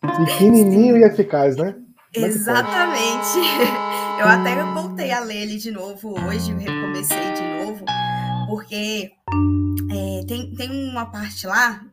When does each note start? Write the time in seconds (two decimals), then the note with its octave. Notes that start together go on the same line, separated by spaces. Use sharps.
0.04 D3 F4
2.63 G#3 A4 B5
4.25 F#3
6.17 C2 F2
6.68 D3
7.11 D#4 G4
7.88 B1 G#5
9.28 F#2 D4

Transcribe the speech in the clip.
Pequenininho e eficaz, né? É Exatamente. Eu até voltei a ler ele de novo hoje, recomecei de novo, porque é, tem, tem uma parte lá.